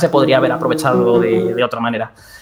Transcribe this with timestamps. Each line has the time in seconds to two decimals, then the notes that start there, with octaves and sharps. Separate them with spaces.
0.13 D#3
0.40 E3
0.66 D#3
0.93 F#3
1.13 F3
1.32 F#3